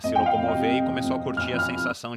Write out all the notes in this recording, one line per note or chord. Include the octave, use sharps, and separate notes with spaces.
F2 D#5
F3 G5
F5
F2
D#5
C3
F2
F3
F2
C3
F2 F6
F3 F6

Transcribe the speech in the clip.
se locomover e começou a curtir a sensação